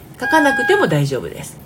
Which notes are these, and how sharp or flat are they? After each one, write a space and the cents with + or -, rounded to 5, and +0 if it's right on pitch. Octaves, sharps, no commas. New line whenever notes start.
G#5 -25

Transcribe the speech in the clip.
書かなくても大丈夫です。